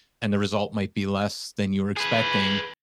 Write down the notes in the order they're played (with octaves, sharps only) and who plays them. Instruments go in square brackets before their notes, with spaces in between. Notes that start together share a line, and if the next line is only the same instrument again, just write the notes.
[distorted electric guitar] G#4 B4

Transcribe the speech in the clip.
And the result might be less than you were expecting.